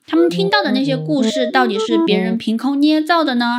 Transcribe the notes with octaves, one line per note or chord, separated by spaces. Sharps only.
B4
F3
D5
G#3
D#3
A3
D#5
F#4
A4
E4
F#3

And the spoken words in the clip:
他们听到的那些故事，到底是别人凭空捏造的呢？